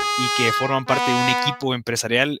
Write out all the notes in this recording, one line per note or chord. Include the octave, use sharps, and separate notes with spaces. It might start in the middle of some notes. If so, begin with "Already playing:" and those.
Already playing: G#4
B3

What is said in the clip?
y que forman parte de un equipo empresarial.